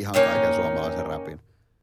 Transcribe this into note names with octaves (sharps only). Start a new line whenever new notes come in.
A#3 C#4 D#4 G5